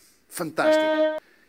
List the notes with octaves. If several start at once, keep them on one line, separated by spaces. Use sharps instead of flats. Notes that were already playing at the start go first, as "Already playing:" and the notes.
D#4